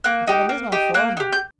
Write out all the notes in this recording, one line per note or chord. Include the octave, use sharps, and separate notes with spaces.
A#3 F#6
D#4 G4
A#3
D#4 G4
A#3 F#6
D#4
G4
G6